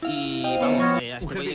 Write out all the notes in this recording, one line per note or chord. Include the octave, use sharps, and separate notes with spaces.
E4 F5
C4 D#5 F5 G5
B3 C#5 E5
F3 B3 F4 C#5 A#6